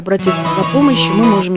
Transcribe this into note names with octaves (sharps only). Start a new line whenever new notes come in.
F#3
E3 C#5 E5
D#3 B4 D#5
E3 C#5
E3 C#5
B4
C#5
B4 D#5